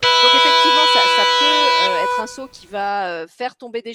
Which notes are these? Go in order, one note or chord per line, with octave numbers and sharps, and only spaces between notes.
E4 B4